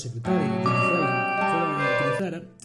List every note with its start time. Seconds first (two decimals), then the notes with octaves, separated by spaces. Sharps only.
0.25 A2 F#3
0.66 B2 G3 C#4 D6
1.02 G5
1.37 G3 D#5 A5
1.78 B4 C5 D5